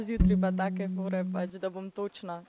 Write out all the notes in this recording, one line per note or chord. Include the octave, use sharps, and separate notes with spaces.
F#3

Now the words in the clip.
zjutraj, pa take fore, pač, da bom točna.